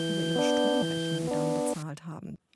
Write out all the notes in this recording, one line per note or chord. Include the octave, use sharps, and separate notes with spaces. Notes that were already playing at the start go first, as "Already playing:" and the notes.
Already playing: E3 G6
B3 D4
E3
B3 D4